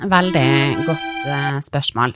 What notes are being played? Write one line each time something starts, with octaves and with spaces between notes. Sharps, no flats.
E4
G5